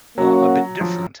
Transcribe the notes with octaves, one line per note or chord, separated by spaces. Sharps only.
F#3 A#3 C#4 F#4
F3